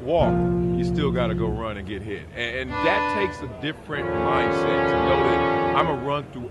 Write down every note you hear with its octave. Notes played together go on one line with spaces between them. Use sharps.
C2 A#2 F3
D4 B4
D#3 F3 G3 A3 B3 C#4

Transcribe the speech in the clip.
walk, you still got to go run and get hit, and, and that takes a different mindset to know that I'm gonna run through